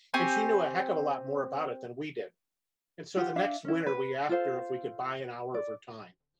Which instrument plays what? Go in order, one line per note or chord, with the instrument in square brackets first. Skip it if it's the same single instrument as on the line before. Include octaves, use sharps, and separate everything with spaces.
[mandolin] C4 G4 G#5 C#6
[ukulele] F4 G4 F#5
D4 E5 F5
C#4 E4
B4
F4 A4 C5 F5
D5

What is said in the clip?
And she knew a heck of a lot more about it than we did. And so the next winter, we asked her if we could buy an hour of her time.